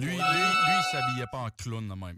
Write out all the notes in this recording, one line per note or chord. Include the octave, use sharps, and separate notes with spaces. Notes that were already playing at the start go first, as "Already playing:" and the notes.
F#5 E6